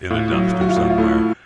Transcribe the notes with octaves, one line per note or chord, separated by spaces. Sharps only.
A2 F4
F#3
F#3
F#4
F4
A2
F4
A3 E4